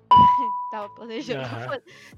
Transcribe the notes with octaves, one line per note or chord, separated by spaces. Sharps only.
B5